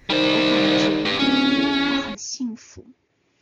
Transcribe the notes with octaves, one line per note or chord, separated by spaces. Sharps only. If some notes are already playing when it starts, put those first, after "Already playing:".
D#3 G3 C5
G4 B4
D1 C#4
E2